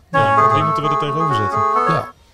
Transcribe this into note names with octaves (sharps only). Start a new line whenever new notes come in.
C#4 C#5
A3 G#4
G#4
A3 A4
A3 G#4
A3
G#4
C#4 F#4
A3 G#4
B3 A4
C#5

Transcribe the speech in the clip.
Ja, Dan, eh, want dan- wie moeten we er tegenover zetten? ja.